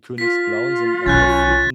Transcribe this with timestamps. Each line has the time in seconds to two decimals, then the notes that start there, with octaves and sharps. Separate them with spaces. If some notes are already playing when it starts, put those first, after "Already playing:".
0.18 F4 B6
1.06 B1 C#4 F#6 G6 A6